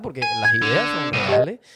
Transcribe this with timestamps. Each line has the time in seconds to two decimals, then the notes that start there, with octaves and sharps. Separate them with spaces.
0.22 G#5
0.45 G#6
0.62 D3
1.13 C2 B2 D#7
1.28 G4 D#5